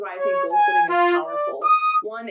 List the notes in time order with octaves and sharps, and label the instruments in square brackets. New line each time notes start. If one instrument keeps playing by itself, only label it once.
[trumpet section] C#5
G#5
F4
D5
D#6